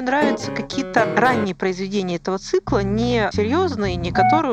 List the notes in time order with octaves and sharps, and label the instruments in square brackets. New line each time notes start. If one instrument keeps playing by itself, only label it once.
[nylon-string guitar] F#3 A3 A#3 D#4 F4 G#4
C#3 G3 C4
F#3
B2 D#3 E3 G#3 F#4
G2 D3 F#3 C4 F4
[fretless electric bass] B1 B2
F#2
B1 F2
[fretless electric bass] A#2 G#3 A3 [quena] F#5